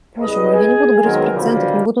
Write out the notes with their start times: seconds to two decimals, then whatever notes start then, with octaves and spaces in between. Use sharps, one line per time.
0.21 C2 G3 G#4 B4 D#5
0.53 G#4 G#5
1.03 D#3 F#3 G#3 B3 C4 A#4
1.33 B2 D3 D#3 F3 G3 A#3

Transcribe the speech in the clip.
боже мой, я не буду говорить в процентах, не буду